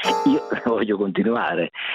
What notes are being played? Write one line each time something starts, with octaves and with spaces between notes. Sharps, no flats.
G#3 A#3 C4 D4 G#4 A4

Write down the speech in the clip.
io voglio continuare.